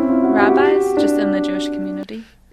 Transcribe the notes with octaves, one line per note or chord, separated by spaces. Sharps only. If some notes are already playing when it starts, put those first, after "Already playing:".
Already playing: C4 C#4 E4
F4
F#4
G4
F#4
G4
D4